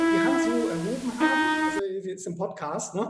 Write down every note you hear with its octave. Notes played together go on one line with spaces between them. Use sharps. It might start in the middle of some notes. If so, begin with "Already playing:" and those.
Already playing: E4
D#4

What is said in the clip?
die Hand so erhoben haben, also jetzt im Podcast, ne?